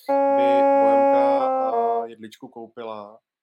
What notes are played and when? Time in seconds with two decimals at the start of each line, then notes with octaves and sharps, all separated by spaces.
0.09 C#4
1.40 C4
1.72 A#3